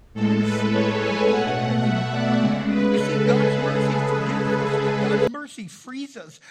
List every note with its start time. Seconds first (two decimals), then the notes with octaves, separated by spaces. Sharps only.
0.14 A2 G#3 A4
0.42 B4
0.70 C#5
0.99 G#5
1.26 B2 A3 F#5
1.82 E5
2.10 D5
2.38 C#3 G#3
2.67 B4
2.95 A4
3.23 G#4